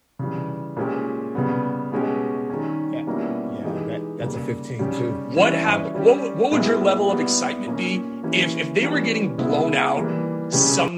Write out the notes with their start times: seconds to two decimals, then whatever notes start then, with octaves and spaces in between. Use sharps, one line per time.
0.19 C#3 E3 G3
0.77 A#2 G#3 C#4 G4
1.35 C#3 G3 B3
1.92 B2 G#3 C#4 G4
2.50 D#3 G3 C#4
3.07 B2 G3 A#3 C#4 E4
3.64 E3 G#3 D#4 G4
4.22 C#3 G3 A#3
4.79 C#3 G3 C#4 G4
5.37 E3 G3 C#4 E4
5.94 G3 C#4 G4
6.51 A#2 G#3 B3 E4 G4
7.08 G3 B3 E4 G4
7.66 A#2 A#3 C#4
8.23 E3 A#3 C#4 E4 G4
8.81 E3 G3 A#3 C#4 G4
9.38 C#3 G#3 B3 E4
9.95 E3 G3 A#3
10.53 C#3 G#3 C#4 G4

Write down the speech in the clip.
wow. That yeah, that that's a 15 too. What hap- what what would your level of excitement be if if they were getting blown out some